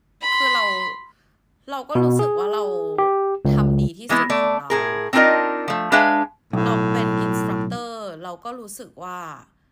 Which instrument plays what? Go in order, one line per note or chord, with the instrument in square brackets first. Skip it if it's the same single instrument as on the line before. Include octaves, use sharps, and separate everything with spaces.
[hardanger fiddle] B5 C6
[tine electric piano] B2
G#4
G4
C#2
[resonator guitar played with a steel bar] E3 G#3 B3 E4
A3 D5
A2 G#4 A#4
C4 D4 D#4 F4 A#4 D#5
F3 A3
G#3 D4 B4 E5 F5 G#5
[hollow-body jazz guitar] B1 [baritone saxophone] A2